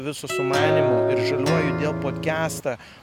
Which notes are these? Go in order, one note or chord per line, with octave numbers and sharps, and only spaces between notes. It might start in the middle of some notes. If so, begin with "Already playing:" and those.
F#4 E5
A2 C#4 D#4
E2 F4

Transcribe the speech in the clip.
viso sumanimų ir žaliuoju dėl podcastą.